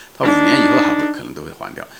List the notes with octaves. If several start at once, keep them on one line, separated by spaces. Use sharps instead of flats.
D4 D#4